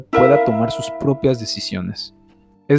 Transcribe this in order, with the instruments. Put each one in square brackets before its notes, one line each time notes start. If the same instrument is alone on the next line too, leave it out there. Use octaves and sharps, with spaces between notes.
[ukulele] E4 A#4 E5 F5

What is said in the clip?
pueda tomar sus propias decisiones, es